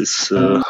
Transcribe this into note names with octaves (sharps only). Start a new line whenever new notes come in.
C3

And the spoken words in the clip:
ist äh,